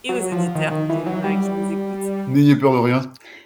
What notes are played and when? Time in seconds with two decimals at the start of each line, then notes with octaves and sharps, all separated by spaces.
0.09 F#3
0.32 F3
0.55 D#3
0.71 D#3
0.89 E3
1.06 F#3
1.24 G3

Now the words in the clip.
et aux auditeurs qui nous, qui nous écoutent. N'ayez peur de rien.